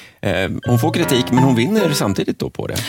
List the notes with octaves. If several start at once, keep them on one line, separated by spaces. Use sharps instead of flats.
A#2 C#5 G6
F2
E3 A5
G3 A#4 B4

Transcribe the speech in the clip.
eh, hon får kritik men hon vinner samtidigt då på det?